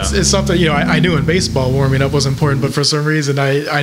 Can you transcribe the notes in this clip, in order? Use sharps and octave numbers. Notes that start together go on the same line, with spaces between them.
C#2
E3 F#3 B3
A1 E2 A2
A#2 D#3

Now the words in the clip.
it's, it's something you know. I, I knew in baseball warming up was important, but for some reason I, I